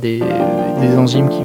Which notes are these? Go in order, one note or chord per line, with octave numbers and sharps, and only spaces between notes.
F3 D5
F5
A#3 D4 G5
F3 G5
A#3 D4
D3
F3 A3 D4